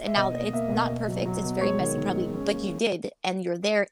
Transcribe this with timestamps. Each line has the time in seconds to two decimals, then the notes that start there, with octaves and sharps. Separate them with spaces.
0.07 E5
0.16 B2 D#5
0.35 A#3
0.53 A#3 E5
0.70 B2
0.89 B2
1.07 F#3
1.25 F#3
1.43 B2
1.61 G#3 C#5
1.79 D#3
1.97 D#3
2.15 G#3
2.34 C#4
2.51 A#3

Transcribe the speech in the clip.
And now it's not perfect. It's very messy, probably, but you did, and you're there.